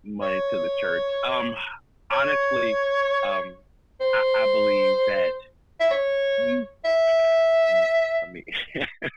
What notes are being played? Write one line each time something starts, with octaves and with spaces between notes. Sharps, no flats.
C#5
C#5
C5
E5
C#5
E5